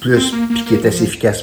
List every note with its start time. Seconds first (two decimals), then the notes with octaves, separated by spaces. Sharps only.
0.16 C4
0.32 A#3
0.50 A#3
0.66 A#3
0.83 F3